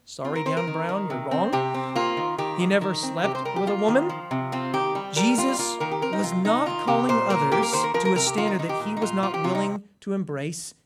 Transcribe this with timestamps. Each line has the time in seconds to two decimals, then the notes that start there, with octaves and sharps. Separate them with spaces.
0.24 C4 F4
0.35 A#4
0.45 C4 C5
0.57 A#4
0.67 D#3
0.89 D#3
1.10 C3
1.31 C4
1.53 C3 G4
1.74 C4
1.95 A#3 F4
2.17 D#3
2.38 D#3 G4
2.60 D#3
2.81 D#3
3.03 C4
3.24 C3 G4
3.35 C5
3.45 G3 A#4
3.56 G4
3.67 A#3 F4
3.88 D#3
4.09 F3
4.31 C3
4.52 C4 F4
4.74 D#3 G4
4.95 G3
5.16 G3 A#4
5.37 G3 F4
5.59 A#3 F4
5.80 D#3 A#4
5.91 G4
6.02 C4 A#4
6.13 D#4
6.23 C3 F4
6.45 C3 D#4
6.66 D#3 F4
6.87 C3 G4
7.09 A#2 C5
7.30 A#3 A#4
7.51 A#3 G4
7.63 A#4
7.73 D#3 C5
7.84 A#4
7.94 F3 A#4
8.05 A#4
8.16 C3 A#4
8.27 G4
8.38 D#3 F4
8.48 D#4
8.59 D#3 D#4
8.69 G4
8.80 A#2
8.97 D#4
9.01 A#2 F4
9.23 F3 F4
9.34 G4
9.44 C3 F4
9.55 D#4